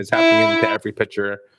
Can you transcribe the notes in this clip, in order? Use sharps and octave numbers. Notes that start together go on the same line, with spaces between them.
E4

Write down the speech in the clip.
It's happening to every pitcher.